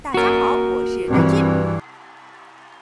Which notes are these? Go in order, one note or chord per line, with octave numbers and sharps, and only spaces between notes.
A#3 F#4 A#4
G2 E3 C4